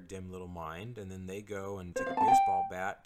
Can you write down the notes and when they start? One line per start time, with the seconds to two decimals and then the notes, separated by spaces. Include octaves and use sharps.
1.96 C5
2.06 F5
2.17 A5
2.28 G5